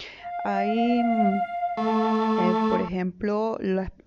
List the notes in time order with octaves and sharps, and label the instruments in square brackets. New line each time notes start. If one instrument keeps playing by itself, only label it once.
[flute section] F5
[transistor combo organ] A3